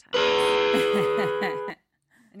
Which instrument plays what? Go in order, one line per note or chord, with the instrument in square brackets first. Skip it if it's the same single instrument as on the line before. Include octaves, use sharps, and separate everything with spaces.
[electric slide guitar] G#4 B4